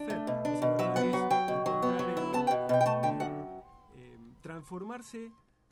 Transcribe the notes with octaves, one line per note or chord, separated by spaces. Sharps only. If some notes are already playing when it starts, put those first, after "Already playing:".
Already playing: D4
A3
B2
D4
B2
F#3 E5
B3 F#5
F#3 F#5
F#3 G5
B2
F#3
B3
F#3
E4
B3 A5
G5
B2
B2 G5
G5
A3 A5
D3 G5
F#2 F#5